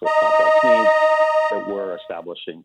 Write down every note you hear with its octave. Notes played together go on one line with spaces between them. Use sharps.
D#5 A#5